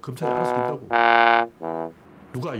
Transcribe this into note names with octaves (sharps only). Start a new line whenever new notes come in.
B2
A#2
E2